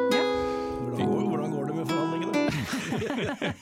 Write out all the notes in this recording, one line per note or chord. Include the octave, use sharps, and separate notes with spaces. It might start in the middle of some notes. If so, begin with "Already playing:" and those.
Already playing: A2 C4 B4
G#4
C2 B2 G#3
E4
D4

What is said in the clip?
ja. Hvordan går, hvordan går, det med forhandlingene?